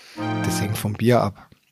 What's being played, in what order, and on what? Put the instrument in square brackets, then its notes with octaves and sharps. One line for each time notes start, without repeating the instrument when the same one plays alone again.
[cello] A2 [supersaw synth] F3 G5 [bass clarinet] D#4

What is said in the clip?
Das hängt vom Bier ab.